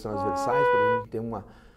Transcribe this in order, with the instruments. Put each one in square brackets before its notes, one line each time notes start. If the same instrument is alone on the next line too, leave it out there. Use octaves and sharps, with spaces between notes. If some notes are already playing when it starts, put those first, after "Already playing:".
[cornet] C#4
B4